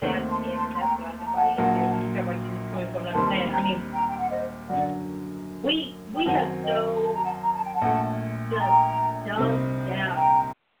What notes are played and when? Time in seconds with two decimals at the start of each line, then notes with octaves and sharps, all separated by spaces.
0.02 D#2 D#3 A3 C4
0.28 A5 C6
0.54 A5 C6
0.74 C6
0.80 G5 A#5
1.19 A5
1.27 A#5
1.35 F#5 A5
1.58 A#1 A#2 F#3 A#3
3.13 D#2 D#3 G3 C4 A5 C6
3.52 G5 A#5
3.91 G5 A#5
4.07 G5
4.18 F#5
4.30 C5 D#5
4.70 F#2 D3 F#3 D5 F#5
6.16 G5
6.25 F#2 D#3 F#3 C4 F#5 A5
6.64 D#5 G5
7.03 A5
7.14 A#5
7.24 F#5 A5
7.42 A#5
7.53 A5
7.64 G5
7.74 F#5 A5
7.82 A#1 A#2 A3
8.53 C6
8.59 G5 A#5
9.37 C2 C3 G3 C4 D#4
10.07 A5
10.15 G5 A#5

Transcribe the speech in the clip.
that's it, and that's what I can buy into. When you talk about Jesus coming from another planet, I mean, we we have so just dumbed down,